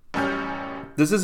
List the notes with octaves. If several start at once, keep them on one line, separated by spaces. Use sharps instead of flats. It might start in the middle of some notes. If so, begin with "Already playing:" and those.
A1 F#2 G3 C#4 F6 G6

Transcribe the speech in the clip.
this is